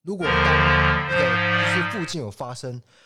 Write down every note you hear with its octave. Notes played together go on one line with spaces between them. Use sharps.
D#2 D3 F3 A#4
G#2 F3 C5
D5